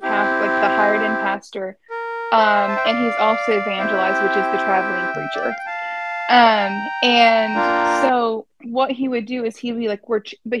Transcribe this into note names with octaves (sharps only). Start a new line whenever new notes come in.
C4 E4 G4
A#4
C5 E5
A5
G5
D5 F5
C4 E4 G4 E5 G5
D5
E5
F5
G5
F5 A5
G5 A#5
A#3 D4 F4